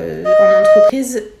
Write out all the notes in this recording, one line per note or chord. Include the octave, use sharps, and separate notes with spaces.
D#5
D#5